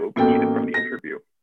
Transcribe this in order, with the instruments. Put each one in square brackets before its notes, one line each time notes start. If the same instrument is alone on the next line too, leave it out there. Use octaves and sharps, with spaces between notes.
[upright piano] A1 A#3 G5 [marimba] B3 F#4 A4
[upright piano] A#6